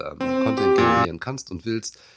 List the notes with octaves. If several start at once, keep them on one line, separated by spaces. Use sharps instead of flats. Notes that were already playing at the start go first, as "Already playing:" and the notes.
C4
G4
A#2